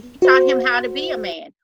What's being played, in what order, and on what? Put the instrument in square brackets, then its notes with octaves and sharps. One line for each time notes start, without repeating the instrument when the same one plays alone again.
[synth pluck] F#4 C5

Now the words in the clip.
He taught him how to be a man.